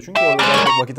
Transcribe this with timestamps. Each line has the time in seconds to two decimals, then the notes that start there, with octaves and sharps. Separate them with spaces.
0.16 G4 E5
0.39 G3 G#3 C5 A#5
0.54 A#4 C#5
0.67 A#5 B5 C#6